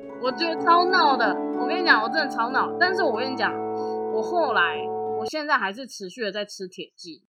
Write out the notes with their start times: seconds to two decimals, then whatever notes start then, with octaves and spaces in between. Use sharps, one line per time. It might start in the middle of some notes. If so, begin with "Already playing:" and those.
Already playing: C#3 A3 C#5
0.09 B4
0.25 F#3 A3 B4
0.42 A4
0.57 C#3 G4
0.73 F#4
0.89 F#3 A3 E4
1.05 D4
1.21 D3 E4
1.53 A3 F#4
1.86 D3 G4
2.17 A3
2.50 A2
2.82 F#3 A3
3.14 A2 A4
3.46 F#3 A3 B4
3.78 A2 B4
4.10 F#3 A3
4.41 A2
4.74 F#3 A3
5.06 A2 A4